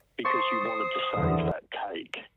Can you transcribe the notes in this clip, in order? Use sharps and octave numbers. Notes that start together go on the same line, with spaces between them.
C5 A5 C6 C#6 D#6
E2 D3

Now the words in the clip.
because you wanted to save that take.